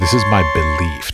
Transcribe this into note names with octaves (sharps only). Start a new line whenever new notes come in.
C#5 A5 C6